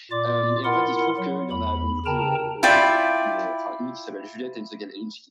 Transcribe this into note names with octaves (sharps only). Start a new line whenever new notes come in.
A#2 F4 D5 D6
E4 F4 A#4 F#5 C6
F#3
E2 B5
C#3 A#4 G5 A5 A#5
E4 F4 D5 G5